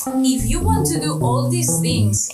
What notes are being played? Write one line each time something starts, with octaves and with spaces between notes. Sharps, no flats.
C4
D#1
F2
D3
D#3
B2
E3
G#2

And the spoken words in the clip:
if you want to do all these things